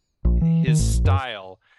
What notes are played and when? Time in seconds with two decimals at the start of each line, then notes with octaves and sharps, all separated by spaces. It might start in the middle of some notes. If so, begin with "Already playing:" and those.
0.25 A#1
0.41 E3
0.67 D#3
0.79 A1
0.94 A#1
1.05 F#2